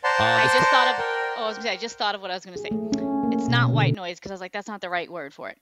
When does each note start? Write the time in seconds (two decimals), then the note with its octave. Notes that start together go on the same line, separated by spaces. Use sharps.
0.04 C5 D5 F#5 A5 A#5 C6
0.99 A#4 G5
2.56 G#4
2.71 A3
2.92 C#4
3.23 A#3
3.48 B2
3.73 D3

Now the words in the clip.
Uh, I just co- thought of. Oh, I was gonna say. I just thought of what I was gonna say. It's not white noise because I was like, that's not the right word for it.